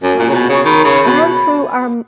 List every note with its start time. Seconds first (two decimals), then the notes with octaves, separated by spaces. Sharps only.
0.03 F#2 G#5
0.19 A#2
0.29 C#3
0.34 B2
0.49 C#3 C#6
0.65 D#3 B5
0.85 C#3
1.05 B2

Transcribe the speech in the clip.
touch, and through our,